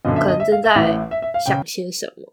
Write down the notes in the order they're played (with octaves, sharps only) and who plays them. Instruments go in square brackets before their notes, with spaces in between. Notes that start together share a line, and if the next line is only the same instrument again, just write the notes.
[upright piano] G1 F#2 D3 D#5
E5
D#5
E5
F5
E5
A1 A2 E3 E5
E5
E5
F5
C#3 G5